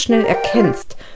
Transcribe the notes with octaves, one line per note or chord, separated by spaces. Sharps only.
G4
A#4
G5
D5
F4
G4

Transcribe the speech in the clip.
schnell erkennst,